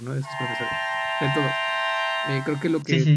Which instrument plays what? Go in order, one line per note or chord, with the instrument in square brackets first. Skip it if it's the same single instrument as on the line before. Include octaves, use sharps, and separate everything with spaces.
[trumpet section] E5 G5 A5 A#5 C6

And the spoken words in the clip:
¿no? De esos profesores, de todos. Eh, creo que lo que